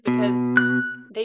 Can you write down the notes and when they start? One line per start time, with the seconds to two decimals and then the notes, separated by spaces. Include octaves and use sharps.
0.07 B2
0.57 F#6